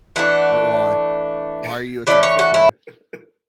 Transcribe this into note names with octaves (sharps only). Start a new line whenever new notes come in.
E3 A3 D4 F#5
E3 A3 C#4 D5
C#5
F#4
E4